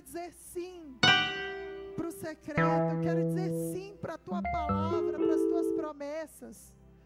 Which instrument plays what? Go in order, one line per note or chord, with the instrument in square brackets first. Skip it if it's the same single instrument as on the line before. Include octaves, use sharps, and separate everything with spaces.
[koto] G4 F#5
[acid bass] E3
[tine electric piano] G3
C#2 F5 C7
G2 G3 B4 E6
F4 G#4
E4 G4 A4